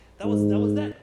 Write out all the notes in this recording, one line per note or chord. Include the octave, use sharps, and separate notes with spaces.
G#2